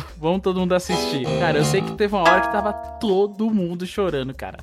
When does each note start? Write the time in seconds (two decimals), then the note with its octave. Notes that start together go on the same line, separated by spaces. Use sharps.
0.89 G3 B3 E4 G#4
1.24 D#2 A2 C3
1.60 D2 F4 F#4
1.76 A1
2.25 A#3 E4 G#5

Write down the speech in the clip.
vamos todo mundo assistir. Cara, eu sei que teve uma hora que tava todo mundo chorando, cara.